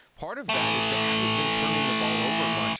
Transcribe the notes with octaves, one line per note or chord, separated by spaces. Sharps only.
E3 A3